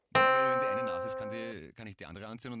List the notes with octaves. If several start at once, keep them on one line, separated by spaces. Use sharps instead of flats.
C4